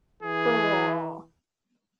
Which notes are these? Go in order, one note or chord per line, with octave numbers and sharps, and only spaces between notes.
E3 G#4